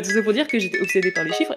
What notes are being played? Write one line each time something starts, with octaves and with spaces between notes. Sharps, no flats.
G#6 B6
C#7
D#7
A6 C#7
E7
B6 D#7
A6 C#7
G#6 B6
G#4 D#5 F#5